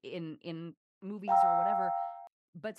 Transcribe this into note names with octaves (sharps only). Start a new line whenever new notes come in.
F5 G5 A#5 E6